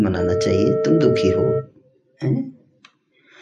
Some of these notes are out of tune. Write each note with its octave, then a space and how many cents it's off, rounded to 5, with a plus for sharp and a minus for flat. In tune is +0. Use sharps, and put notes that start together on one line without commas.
A4 +15 D#5 -5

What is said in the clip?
मनाना चाहिए, तुम दुखी हो।